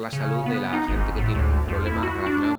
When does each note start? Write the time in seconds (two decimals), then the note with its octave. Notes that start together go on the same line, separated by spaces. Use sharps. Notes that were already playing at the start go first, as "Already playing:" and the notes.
0.13 C#3
0.46 B3
0.73 D#4
0.88 G#1
1.18 A2
1.35 D2
1.68 F2
1.86 E4
2.03 F#4
2.26 D4